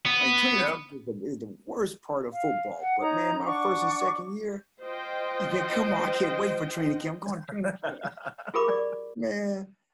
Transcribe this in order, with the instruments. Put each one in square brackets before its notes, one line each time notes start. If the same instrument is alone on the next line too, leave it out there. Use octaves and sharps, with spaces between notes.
[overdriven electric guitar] B3
[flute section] F5
F#5
D#4 C#5 A#5 D#6
D4 F#5 C#6 D6
[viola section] F4 C5 D#5 G5
[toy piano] F4 G4 G#4 A#4 B5 D6
D5